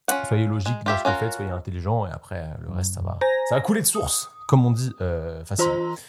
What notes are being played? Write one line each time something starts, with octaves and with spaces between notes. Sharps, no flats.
C#4 F4 F#5
G#3
F4 G4 E5
C#4 F4 F#4 A#4
F#2
C5 G#5 A#5 A#6
D#6
E3 F4 C5 A#5 C6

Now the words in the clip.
soyez logique dans ce que vous faites, soyez intelligent, et après, le reste, ça va, ça va couler de source, comme on dit euh, facilement.